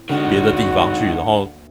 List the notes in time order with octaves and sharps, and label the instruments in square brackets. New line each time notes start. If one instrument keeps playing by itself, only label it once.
[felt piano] D3 [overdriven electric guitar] D#3 G#3 [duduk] F#4 [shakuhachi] F#5